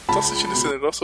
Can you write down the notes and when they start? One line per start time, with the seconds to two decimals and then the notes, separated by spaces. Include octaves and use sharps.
0.09 C#2 A5 B5
0.54 B2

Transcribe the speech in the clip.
tô assistindo esse negócio,